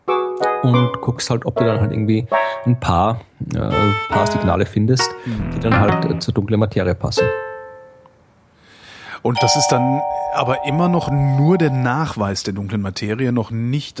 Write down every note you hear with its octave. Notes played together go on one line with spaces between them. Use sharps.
F#4 G#4 B4 C#6 D6 E6
G#4 B4 D#5 F#5
C#4 B4 C6 D6
A4 A#4 C#5 E5
C#5 D5 E5 G5 A#5
A4
G#3 E5 A#5 F#6
F#4 A#4 A#5
E1 E2
C4 D4 F4
E3 F#3 C#4 D#5
A4 C5
D5 F#5 G5 A#5